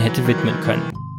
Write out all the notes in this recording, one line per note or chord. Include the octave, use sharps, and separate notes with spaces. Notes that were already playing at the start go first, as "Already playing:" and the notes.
Already playing: E3
F#3
D#3
E3
D#3
E3